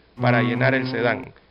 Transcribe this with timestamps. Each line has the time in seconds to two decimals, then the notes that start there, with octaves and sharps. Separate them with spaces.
0.19 B2
0.61 C3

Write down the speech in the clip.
para llenar el sedán.